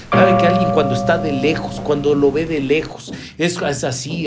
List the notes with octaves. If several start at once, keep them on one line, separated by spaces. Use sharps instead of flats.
A#2 G3 C#5 F5 D6